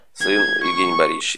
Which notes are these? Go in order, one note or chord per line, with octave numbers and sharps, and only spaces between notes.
G#6
C#6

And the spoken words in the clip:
сын Евгений Борисович,